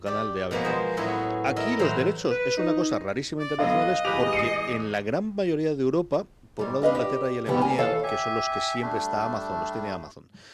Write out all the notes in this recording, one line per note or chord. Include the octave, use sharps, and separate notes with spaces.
G4 D5
B2 F3 A#3 B3 G#4
G#3 C5
A2 F#3 B3 C#4 E4 G#4
E4 A#4 D#5
A2 E3 F#3 C5 A#5 B5
B4
D#4
D5
D3 F#3 B3 D#5 F5
F#6
E2 G#3 G4 B4 F7
C7 C#7 D#7
G#2 G3
D4 B4 D#5 F5
G4
F2 G#2 D3 F3 B3 G4
A#3 G#5 A#5
D#2 E3 A4 C#5 F5
G4 E5 G#5
G3 A3 D4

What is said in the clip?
canal de ABC. Aquí los derechos es una cosa rarísima internacionales porque en la gran mayoría de Europa, por un lado Inglaterra y Alemania, que son los que siempre está Amazon, los tiene Amazon,